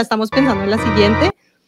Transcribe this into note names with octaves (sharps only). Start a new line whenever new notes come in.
D#2 B4 C#5 A5 D6
G2
F2 C3 D#4 A#4 B4 D6